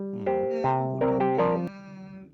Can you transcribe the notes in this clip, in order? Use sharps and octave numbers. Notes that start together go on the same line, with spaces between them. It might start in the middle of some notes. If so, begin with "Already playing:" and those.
Already playing: G3
A#3 G4 C5
C3
C4 A#4 D5
G4 C5
F3 A#4 D5